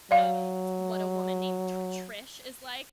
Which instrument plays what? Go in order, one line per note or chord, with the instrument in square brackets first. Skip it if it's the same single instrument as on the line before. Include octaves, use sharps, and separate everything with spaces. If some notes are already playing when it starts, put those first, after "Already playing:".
[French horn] F#3 [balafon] D5 F5